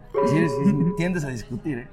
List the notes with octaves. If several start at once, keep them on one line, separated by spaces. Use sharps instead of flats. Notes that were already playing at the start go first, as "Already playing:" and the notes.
G4 G#4 C#5 B5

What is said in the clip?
Sí, sí, tiendes a discutir, ¿eh?